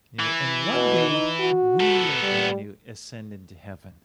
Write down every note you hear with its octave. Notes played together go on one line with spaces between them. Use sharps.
E3
B2
D#4
F#4
B3 A4
G3